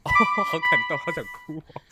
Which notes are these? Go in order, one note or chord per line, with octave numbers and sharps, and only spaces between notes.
B5
D6
B5